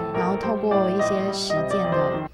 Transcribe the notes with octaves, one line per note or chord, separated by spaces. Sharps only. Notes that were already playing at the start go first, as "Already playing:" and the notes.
Already playing: F2 A2 F3 A4
A#1 A#4
G3 C5
A2 D5
A#1 D#5
G3
D#5
C3
D5
F2
C5
D#3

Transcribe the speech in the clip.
然后透过一些实践的